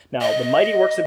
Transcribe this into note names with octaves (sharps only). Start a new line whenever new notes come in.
D#5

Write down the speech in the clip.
Now, the mighty works of